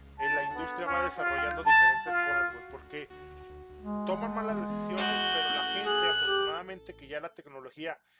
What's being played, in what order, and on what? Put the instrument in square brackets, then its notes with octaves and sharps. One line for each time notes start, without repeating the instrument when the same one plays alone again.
[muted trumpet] A5
B3
C#4
F4
A5
F4
[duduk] G#3
[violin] F#4 G6
[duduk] G#4 [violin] F#6
[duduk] G4